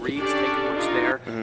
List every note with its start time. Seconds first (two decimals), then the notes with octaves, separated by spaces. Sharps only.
0.17 C#4 D4 G4 A4 D5
0.74 D4 D#4 F4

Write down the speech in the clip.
reads, taking what's there, mm-hmm.